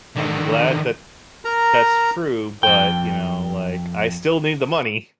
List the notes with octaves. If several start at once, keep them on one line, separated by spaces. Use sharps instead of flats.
D3 D#3
A#4 A#5
F2 G5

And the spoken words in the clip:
I'm glad that that's true, but you know, like I still need the money.